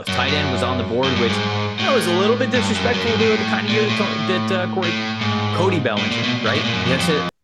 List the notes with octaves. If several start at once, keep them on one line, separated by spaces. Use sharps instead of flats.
F#2
F#2
F#2
G2
G#2
A2
G2
F#2
F#2
G#2
A2
A#2
A2
A2
G#2
A2
A#2
B2
G#2
A2
A#2
F#2
F2
F2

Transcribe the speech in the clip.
If tight end was on the board, which that was a little bit disrespectful to the kind of year that Tony, that uh, Corey Cody Bellinger, right? Did I say